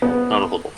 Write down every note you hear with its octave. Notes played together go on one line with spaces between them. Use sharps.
B3